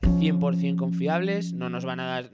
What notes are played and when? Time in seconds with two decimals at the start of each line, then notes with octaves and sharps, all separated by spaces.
0.03 F3 C#4